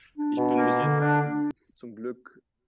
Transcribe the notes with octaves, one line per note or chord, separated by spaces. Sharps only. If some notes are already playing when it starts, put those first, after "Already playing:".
D4
B2
A#3
D3
D4
D4